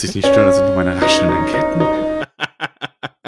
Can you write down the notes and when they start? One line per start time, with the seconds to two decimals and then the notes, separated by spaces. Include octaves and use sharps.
0.24 C#4
1.02 D#4
1.29 D#4
1.54 D#4
1.80 D#4